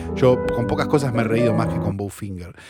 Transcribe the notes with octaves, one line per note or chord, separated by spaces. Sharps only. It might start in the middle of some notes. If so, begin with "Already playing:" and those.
Already playing: E2
G3 A4
A4
G2
B4
G1 B4
G2
B3
D3
A3 C#5
D#3
D5
E3 C#5
F2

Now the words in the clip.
Yo con pocas cosas me he reído más que con Bowfinger.